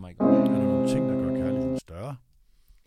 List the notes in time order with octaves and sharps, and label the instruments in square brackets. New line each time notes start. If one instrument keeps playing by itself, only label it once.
[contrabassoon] C3 [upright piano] G#3 C#4 E4 C5